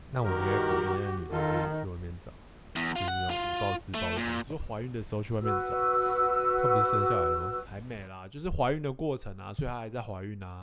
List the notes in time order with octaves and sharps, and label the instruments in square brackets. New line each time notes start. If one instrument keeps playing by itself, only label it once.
[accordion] G2 D#3 A#4 [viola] F#4 G4
[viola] D#3 [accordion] F4 A4
[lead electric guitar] E2
F4
F#5
F4
A3
A#2
[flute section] F#4 B4 E6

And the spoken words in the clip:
那我们应该鼓励那女的也可以去外面找，就是这种以暴制暴的方式。说怀孕的时候去外面找，她不是生下来了吗？还没啦，就是怀孕的过程啊，所以她还在怀孕啊。